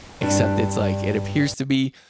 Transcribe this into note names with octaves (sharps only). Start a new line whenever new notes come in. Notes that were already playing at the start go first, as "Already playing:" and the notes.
G2 D4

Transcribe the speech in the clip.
except it's like it appears to be